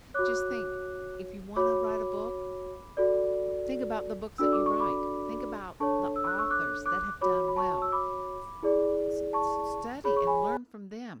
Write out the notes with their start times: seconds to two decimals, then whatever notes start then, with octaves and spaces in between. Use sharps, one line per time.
0.14 F#4 C#5 D6 F#6
1.56 F#4 C#5 B5 D6
2.97 F#4 A4 D5
4.38 D4 F#4 A4 D5 E6
4.53 D6
4.66 C#6
4.80 B5 D6
5.80 D4 A4 C#5 A5 C#6
6.16 E6
6.27 F#6
6.38 C#6 E6
6.50 D6 F#6
6.86 D6 F#6
7.21 F#4 C#5 B5 D6
7.48 B5
7.56 A5 C#6
7.82 E6
7.92 B5 D6
8.63 E4 G#4 D5
9.33 A5 C#6
10.04 G#4 C#5 B5
10.17 C#6
10.27 G#5 B5